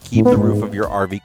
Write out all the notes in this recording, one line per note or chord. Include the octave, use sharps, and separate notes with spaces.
A2
B3
G#2